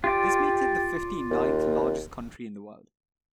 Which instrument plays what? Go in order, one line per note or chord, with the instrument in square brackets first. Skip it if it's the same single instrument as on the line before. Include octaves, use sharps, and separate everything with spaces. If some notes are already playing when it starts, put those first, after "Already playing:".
[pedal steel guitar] F4 D5 [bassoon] G4
[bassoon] D#2